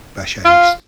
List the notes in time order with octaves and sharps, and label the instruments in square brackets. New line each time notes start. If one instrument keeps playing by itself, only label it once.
[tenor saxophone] F4